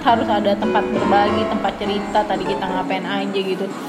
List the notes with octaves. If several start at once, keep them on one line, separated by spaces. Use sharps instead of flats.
A2
F#3 C#4 B4
F#2 A#2 D4
G2 C#5 E5
G#3 G4
A5